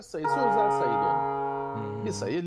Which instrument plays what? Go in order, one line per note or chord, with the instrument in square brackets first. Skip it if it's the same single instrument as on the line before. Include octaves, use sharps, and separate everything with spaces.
[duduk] C#3 [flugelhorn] G#4 [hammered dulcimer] A#4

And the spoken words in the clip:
sayısı özel sayıydı onun. Hmm. Bir sayı